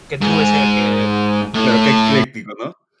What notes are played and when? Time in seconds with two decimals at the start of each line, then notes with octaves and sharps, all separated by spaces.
0.22 G#2
1.54 A2